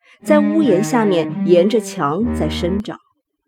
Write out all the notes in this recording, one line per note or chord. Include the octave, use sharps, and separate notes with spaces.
G#3
D#3
G3
D#2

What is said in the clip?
在屋檐下面沿着墙在生长。